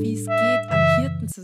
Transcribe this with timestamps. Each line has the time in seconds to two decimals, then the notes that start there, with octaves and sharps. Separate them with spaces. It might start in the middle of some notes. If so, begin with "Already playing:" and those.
Already playing: A2 G3 D4 A4
0.29 E5
0.70 F#2 C#3 E3 E5